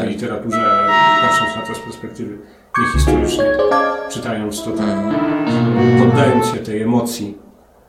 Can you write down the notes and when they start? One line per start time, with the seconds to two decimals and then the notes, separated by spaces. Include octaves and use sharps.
0.52 E5
0.91 A#5
2.74 C#6 D6 G6 G#6 C#7
2.94 C2 D3
3.07 B3 D#4 F4 F#4 G#4
3.39 C#5 G#6
3.59 G#4 C5 D5
3.71 C#4 D#5 F5 A5 D6 G#6
4.57 E4
5.11 D#3 D4 D#4 A4
5.47 B2 A#3 F4 A#5
5.77 G#2 B2 F#4
6.11 A4